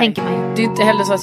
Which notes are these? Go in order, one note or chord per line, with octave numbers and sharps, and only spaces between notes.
C#3 F#3 A#3 G#5
F5
F#5
A#5
B5
A#5
A#5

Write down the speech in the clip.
Tänker man ju. Det är inte heller så att